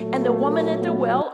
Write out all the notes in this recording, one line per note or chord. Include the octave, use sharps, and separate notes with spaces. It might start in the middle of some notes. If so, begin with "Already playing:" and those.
Already playing: A#2 F#3 A3
A#3
A#3
A3 B3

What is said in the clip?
and the woman at the well